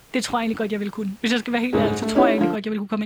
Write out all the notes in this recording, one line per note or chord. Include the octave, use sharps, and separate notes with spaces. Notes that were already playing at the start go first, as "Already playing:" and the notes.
C#2 G#2 A3
G#2
A3
C#4 D#4 E4 G4 C#5
D3 F3